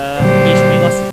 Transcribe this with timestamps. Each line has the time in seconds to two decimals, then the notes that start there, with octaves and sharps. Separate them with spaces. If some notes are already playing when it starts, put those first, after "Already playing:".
0.20 A#2 D3 F#3 G3 C5